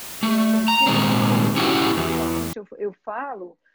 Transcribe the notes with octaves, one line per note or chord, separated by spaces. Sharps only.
A3
A#5
A#2 D#3 G#3 C4
C#4 E4 F#4 G4
E2